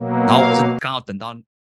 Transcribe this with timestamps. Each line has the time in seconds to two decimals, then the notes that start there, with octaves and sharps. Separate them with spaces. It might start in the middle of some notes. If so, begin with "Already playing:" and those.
Already playing: B2 F#3 A#3
0.27 F5